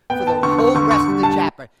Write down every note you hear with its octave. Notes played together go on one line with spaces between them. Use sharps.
B3 G5
A5
D3 C#6
C#6
D3 C#6
C#6
G3
A5